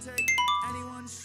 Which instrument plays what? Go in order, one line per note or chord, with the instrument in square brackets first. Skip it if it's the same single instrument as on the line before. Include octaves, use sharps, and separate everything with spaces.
[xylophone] E7
C7
B5
D6